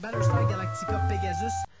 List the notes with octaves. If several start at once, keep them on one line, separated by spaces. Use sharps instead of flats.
A#2 C#5
A2
G2
A2
E5
F2 G5